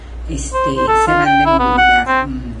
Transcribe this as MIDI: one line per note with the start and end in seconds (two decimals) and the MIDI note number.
0.53 0.69 72
0.77 0.87 72
0.88 1.04 69
1.07 1.23 65
1.26 1.42 79
1.46 1.58 64
1.59 1.73 59
1.78 2.00 78
2.07 2.21 60